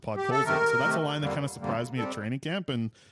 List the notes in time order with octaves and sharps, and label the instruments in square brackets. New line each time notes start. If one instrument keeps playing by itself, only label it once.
[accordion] G4
A4
C3 D#3 A3 A#4
C3 D#3 A3
F2 D3 G3 A#3
F2 D3 G3 A#3
C3 G3 C4 A4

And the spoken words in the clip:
Podkolzin. So that's a line that kind of surprised me at training camp, and